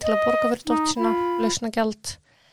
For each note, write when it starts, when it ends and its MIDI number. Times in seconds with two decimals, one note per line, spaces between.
0.03 0.48 75
0.65 0.90 63
0.99 1.50 65
0.99 1.50 83